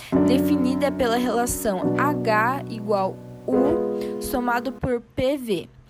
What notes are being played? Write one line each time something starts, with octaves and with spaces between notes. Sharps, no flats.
F#2 D3 F#3 D4
B2 F#3 D4
G#3 B3 F4